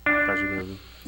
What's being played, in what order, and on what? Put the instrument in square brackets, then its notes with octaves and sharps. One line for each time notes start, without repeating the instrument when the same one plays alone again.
[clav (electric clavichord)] D4